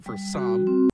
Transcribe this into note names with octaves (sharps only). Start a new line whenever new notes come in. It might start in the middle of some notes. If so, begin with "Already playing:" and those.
G3
F#4
C4